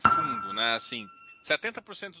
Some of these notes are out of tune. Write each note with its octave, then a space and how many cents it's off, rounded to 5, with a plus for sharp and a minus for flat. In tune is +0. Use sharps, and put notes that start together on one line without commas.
E6 +45